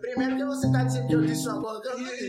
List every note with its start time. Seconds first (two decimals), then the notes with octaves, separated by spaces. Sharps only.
0.17 C4
0.63 C3
1.09 D#3